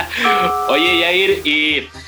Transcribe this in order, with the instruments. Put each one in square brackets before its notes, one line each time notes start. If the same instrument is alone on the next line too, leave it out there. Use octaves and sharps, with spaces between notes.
[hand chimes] G#4 F#5 D6 E6